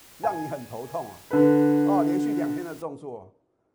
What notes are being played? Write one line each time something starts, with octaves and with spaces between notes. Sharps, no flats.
G#5
D3 B4